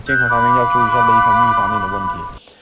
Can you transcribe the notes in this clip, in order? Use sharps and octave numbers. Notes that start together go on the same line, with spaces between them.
E6 F#6 G6
F5 B5 D6 F#6